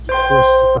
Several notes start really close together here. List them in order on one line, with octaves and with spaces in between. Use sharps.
C5 C6 G5